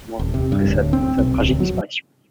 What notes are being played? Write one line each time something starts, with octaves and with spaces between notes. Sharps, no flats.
D#1
C3
G2
D1
C4
B1
D1
F#3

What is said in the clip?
après sa, sa tragique disparition